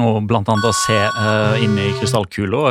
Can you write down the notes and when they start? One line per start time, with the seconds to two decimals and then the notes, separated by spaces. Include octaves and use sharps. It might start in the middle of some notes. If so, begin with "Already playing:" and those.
0.55 C#6 F#6
1.44 C3